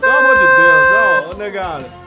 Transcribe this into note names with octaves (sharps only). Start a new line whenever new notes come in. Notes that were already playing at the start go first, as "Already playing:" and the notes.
C5